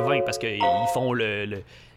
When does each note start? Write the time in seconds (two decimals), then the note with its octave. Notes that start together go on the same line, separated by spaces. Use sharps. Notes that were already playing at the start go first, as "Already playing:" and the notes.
Already playing: F#4 A4 C#5 F5
0.61 C5 F5 A#5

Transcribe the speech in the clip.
vingt parce qu'ils font le, le-